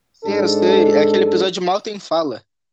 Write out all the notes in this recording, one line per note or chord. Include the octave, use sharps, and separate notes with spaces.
G#2 G#3 D4 A4